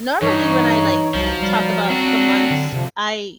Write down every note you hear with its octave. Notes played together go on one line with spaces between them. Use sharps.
G2 E3 D#4 C#5
C2 F3 F#3
G3
C4 D4 F#4
D3
C3 F3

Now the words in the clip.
normally when I like talk about the months, I